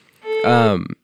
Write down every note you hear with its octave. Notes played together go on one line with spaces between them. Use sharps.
A4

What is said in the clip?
Um,